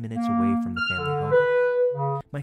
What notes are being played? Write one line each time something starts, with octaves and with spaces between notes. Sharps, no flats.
A#3
F6
D3
B4
C#3